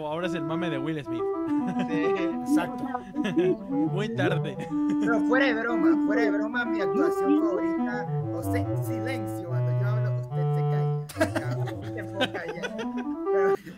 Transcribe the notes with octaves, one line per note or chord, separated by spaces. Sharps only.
E4
E4
G4
E4
D4
B3
B3
D4
G4
E4
B3
B3
B3
A3
G3
E3
D3
B2
D3
G3
E3
D4
E4
D4
B3
E4
G4
G4
G4
E4
E4
B3
E3
D3
A2
G2
A2
B2
A2
B2
D3
G2
A2
B2
B2
A2
G2
A2
E3
G3
A3
B3
B3
D4
E4
G4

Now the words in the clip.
Ahora es el mame de Will Smith. Sí. Exacto. Muy tarde. Pero fuera de broma, fuera de broma, mi actuación favorita, José, silencio, cuando yo hablo, usted se calla. Así te puedo callar. Pero,